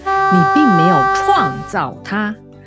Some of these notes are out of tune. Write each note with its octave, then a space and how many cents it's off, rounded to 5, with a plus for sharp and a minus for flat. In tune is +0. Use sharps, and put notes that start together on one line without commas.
G4 -15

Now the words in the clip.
你并没有创造它，